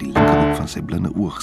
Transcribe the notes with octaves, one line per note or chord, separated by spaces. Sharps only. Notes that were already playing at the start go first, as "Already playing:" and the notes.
D2 D3